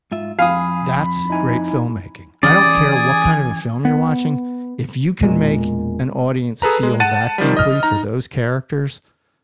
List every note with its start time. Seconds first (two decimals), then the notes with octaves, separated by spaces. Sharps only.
0.12 G#2 F4 E5
0.39 F2 F5 G#5 B5 D#6
1.30 D#4 E4 G#5
2.43 E3 G3 C#4 G#4 D5 D6 D#6
2.91 G#5
3.85 B3
5.23 E1 A#2 G#3
6.62 G#4 A4 B4 A#5
6.83 G#3
7.00 F#5 A5 A6 D#7
7.38 D#3 F3 G3
7.57 D#5 F6
7.83 D#4 A#5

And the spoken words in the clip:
That's great filmmaking. I don't care what kind of a film you're watching. If you can make an audience feel that deeply for those characters,